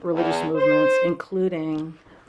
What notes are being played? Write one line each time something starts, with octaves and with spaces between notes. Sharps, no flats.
E2
C5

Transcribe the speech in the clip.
religious movements, including